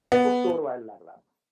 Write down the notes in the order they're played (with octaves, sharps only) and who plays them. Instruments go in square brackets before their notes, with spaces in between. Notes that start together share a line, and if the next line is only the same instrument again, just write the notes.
[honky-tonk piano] B3